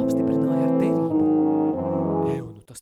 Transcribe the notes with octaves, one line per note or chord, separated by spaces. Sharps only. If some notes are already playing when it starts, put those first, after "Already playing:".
Already playing: A2 E3 C4
A2 E3
G#2 D#3 F#3 D#4
C#4
F#2 E3 C4
G#3